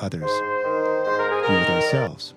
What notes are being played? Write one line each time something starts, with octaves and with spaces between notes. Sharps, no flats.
G#2 C5
D#3
G#2 C5
A#4
G#4
D#3 A#4
D5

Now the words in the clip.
others and with ourselves.